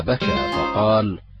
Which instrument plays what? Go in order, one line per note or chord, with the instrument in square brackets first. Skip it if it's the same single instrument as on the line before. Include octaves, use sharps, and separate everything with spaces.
[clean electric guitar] G3 G#3 [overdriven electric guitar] C5
[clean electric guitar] F4
[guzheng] C#4 D#4 G#4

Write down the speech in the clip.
بكى فقال